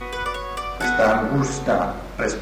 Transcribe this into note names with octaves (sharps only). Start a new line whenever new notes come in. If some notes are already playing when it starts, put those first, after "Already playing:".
Already playing: B3 F#4
B4
D5
C#5
D5
B3 F#4 A4 F#5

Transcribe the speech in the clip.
questa angusta